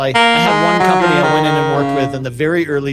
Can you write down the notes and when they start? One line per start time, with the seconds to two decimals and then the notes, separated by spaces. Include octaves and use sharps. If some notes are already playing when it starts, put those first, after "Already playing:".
0.15 A#3
0.47 G#3
0.80 F#3
1.01 F3
1.23 D#3
1.44 D#3
1.76 C#3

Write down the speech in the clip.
I, I had one company I went in and worked with in the very early